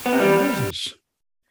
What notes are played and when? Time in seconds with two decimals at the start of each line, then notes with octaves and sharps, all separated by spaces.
0.06 B3
0.13 C3
0.20 G3